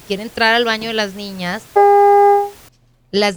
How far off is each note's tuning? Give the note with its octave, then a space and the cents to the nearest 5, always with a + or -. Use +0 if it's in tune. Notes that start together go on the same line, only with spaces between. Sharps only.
G#4 -45